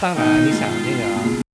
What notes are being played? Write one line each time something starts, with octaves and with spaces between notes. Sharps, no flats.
B2 D#3 D#4
G#2 B2 F4
B2
A#2 C#3